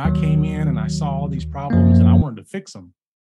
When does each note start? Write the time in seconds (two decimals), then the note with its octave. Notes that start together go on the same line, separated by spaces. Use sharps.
0.05 D#2 D#3 F#3
1.70 F#2 F3 A#3